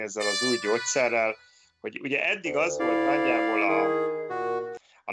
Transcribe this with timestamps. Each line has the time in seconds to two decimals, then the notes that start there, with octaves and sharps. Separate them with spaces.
0.21 D5
0.63 B4
2.46 D2
2.80 E4 D5 F5
3.69 D#3 G#4
4.30 A#2 F#4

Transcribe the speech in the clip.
ezzel az új gyógyszerrel, hogy ugye eddig az volt nagyjából a, a